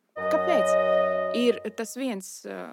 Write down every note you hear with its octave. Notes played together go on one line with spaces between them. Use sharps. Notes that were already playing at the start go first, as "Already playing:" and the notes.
F#2 D#5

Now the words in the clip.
Kāpēc? Ir tas viens